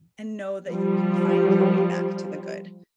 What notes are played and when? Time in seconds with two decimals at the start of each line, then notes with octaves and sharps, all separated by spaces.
0.69 F3 G3